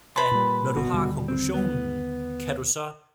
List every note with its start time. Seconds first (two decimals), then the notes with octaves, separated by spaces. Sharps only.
0.16 B4 A5 B5 C6
0.31 A#2 G3
0.76 G1 C2 B2 F#4
0.93 D#2 D3 G3
1.28 C4
1.54 B3